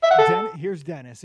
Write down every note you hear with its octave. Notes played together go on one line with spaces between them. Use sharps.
E5
F#5
A4